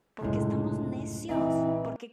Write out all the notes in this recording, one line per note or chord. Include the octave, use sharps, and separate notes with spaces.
C#2 F#2 A2 C3 G#3 D4
A#1 E3 C4 D#4